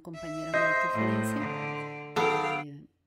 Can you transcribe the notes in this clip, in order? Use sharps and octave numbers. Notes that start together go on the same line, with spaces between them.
E5
C5 D#5
A2
D3
F#3 B3 A4 F5 G5